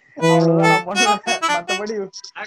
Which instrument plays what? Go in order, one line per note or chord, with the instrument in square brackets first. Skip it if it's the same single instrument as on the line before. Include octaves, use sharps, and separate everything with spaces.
[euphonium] E3 [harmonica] B4
[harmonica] A4
F#4
G#4
F#4
E4
D4
F#4